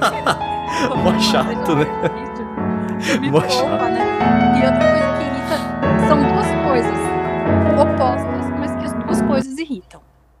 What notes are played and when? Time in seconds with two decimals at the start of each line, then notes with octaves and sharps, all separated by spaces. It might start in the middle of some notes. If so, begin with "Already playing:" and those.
Already playing: E2 C#3 G#3
0.13 A5
0.41 G#5
0.68 B5
0.95 C#2 C#3 F#3 A3 A5
1.15 B5
1.35 A5
1.56 B4
1.76 A4
2.57 G#2 F#3 A3
3.39 F#4
3.59 E4
3.79 F#4
4.00 G#4
4.20 E2 B2 A3 F#5
4.41 F#5
4.61 E5
4.81 D#5
5.01 C#5
5.82 E2 D#3 F#3 A3 C#5
6.03 A4
6.23 F#4
6.43 E4
6.64 F#4
6.85 G#4
7.05 F#4
7.25 E4
7.45 F#2 C#3 E3 A3 D#4
7.66 D#4
7.86 D#4
8.06 C#4
8.27 B3
9.08 C#2 B2 F#3 A3